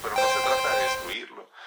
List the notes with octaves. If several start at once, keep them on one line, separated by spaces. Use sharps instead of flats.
C5 G5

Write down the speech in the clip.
Pero no se trata de destruirlo.